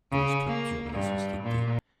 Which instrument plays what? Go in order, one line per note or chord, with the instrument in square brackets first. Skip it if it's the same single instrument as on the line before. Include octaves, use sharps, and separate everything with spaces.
[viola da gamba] C#3
A#3
G2
A#2